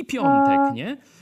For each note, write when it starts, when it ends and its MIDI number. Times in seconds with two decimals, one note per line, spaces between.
0.21 0.70 61